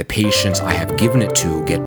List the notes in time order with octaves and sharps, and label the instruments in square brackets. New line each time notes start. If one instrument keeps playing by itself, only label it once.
[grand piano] C5
[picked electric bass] G2 [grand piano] D5
[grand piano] E5
[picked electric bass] D4
[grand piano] A4
[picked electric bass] C3 [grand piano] A4
[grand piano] C5
[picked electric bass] C3 [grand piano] D5
[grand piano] A4
[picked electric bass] E2 [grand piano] G4
[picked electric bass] C3 [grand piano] D4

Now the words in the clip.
the patients I have given it to get